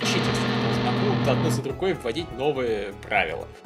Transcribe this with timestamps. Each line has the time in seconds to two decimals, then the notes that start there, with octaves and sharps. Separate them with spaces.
0.02 B2 G#3 A#3